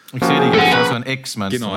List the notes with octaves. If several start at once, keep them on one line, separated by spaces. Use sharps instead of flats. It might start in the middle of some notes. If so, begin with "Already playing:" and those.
F3 A#3 C#4 F#4
G#4 G5 G#5
A4 F#5
B4 F#5 A#5 C#6